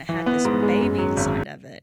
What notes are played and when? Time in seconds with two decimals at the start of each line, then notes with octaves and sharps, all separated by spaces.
0.09 E3
0.26 B3
0.45 G#2
0.62 G#3
0.81 F#2
0.98 F#3
1.17 G#1